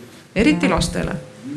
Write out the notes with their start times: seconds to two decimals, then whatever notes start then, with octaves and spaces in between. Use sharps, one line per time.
0.38 F#3
0.51 F3
0.63 F#3
0.77 F#3
0.87 F3
1.03 D#3